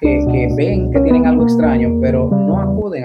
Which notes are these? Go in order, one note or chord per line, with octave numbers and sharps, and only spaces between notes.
C#2 D4
B2
B2
C#2
C#2 C#4
B3
C#2
B3
B2 A#3
C#2
E2
C#3
C#3 G3
E2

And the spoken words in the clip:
que, que ven que tienen algo extraño, pero no acuden